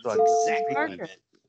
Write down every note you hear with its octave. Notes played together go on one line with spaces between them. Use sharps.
A4 F5